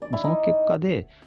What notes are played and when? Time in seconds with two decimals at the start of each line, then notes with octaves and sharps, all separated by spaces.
0.02 D5
0.13 E4
0.24 D#4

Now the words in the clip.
まあ、その結果で、